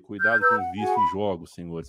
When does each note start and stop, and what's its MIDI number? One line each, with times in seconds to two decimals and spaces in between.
0.19 0.38 89
0.19 0.38 91
0.41 0.55 71
0.41 0.55 82
0.41 0.55 88
0.41 0.55 91
0.58 0.71 78
0.79 0.95 66
0.79 0.95 68
0.79 0.95 78
0.79 0.95 80
0.95 1.10 83